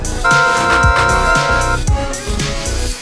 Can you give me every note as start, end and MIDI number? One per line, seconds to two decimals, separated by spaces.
0.24 1.74 70
0.24 1.74 72
0.24 1.74 77
0.24 1.74 88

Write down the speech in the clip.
亲